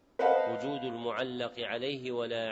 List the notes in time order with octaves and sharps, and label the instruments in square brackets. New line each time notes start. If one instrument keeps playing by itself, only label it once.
[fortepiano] B4 C5 D#5 F5 F#5 A5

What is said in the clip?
وجود المعلق عليه ولا